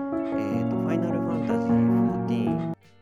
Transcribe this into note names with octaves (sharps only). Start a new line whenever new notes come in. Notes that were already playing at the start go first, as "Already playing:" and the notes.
Already playing: C#4
E4
C#4
A#2
F#3
E4
C#4
A#2
A#3
A#2
F#3
A#2
A#3
E3